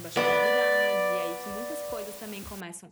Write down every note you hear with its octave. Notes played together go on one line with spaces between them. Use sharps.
B3 D5